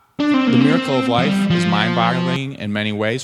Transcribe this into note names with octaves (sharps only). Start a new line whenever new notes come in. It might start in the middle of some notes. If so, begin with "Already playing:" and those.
D4
C4
A#3
C4
F3
G3
F3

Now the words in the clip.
the miracle of life is mind boggling in many ways.